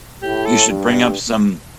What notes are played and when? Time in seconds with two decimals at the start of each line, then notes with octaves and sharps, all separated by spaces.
0.22 A2 G4
0.45 A4
0.68 G2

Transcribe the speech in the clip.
you should bring up some